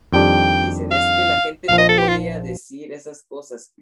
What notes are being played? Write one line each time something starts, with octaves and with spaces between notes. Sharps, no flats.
F2 D#3 G3 D4 G4 G5
F5
A#1 A#2 F3 F5
D#5
A4
G4
F4